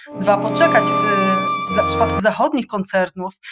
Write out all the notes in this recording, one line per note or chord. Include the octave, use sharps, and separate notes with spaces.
C3 F3 G#3 D4
D6
F2 D#3 A#3 D6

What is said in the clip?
dwa poczekać. W, w przypadku zachodnich koncernów